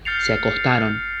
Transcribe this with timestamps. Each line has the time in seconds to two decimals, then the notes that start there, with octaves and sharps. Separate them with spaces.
0.05 F6 G6 A6 C7 C#7 F7